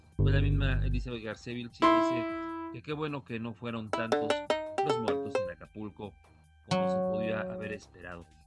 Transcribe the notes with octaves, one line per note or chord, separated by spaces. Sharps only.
G1
E4 C6
E4
D3
D4
D#4
G4
A4
C#3
C5
F#3